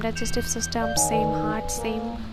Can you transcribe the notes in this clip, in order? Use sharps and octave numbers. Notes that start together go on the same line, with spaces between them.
G6 C#7 E7 F7
D5 F5 G6
D#3 C#5 F#5 G#5
B4 D5 G#5
A#3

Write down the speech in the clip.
digestive system same heart same